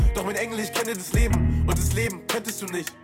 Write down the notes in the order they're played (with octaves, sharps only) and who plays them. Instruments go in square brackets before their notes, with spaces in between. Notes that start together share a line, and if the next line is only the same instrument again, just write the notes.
[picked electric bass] D#1